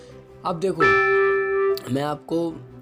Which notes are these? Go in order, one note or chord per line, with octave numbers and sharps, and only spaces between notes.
G4 E6 A6 D7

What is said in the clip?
अब देखो, मैं आपको